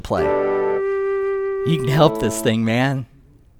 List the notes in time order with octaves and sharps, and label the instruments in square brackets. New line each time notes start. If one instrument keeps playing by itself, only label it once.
[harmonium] B2 G3 D4 A4 [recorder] G4
[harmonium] A2 A3 E4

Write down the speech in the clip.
play. You can help this thing, man.